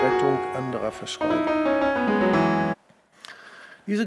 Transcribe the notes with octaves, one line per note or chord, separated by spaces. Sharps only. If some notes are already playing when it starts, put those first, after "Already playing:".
Already playing: F#4 G#4 A#4
F#4
D#4
E4
D#4
C#4
C#4
B3
G#3
F#3
E3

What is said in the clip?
Rettung anderer verschreiben. Diese